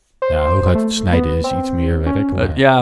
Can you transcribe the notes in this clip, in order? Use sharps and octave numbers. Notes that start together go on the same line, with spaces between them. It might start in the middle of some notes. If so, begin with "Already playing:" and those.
C5
A3
B3
C4
C#4
F#2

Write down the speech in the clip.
Ja, hooguit het snijden is iets meer werk. Eh, Maar ja.